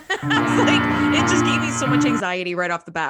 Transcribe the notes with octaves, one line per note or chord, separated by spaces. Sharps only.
D3
A#2
G2
F2
G2
G2
A#2
D3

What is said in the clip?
Yeah. like it just gave me so much anxiety right off the bat.